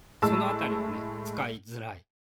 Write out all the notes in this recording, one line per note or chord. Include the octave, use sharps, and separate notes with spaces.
A2 G#3 A5 E6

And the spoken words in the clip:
そのあたりはね、使いづらい